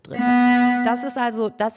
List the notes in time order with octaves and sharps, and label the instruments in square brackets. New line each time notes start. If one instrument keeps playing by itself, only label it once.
[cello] B3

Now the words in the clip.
Dritter. Das ist also, das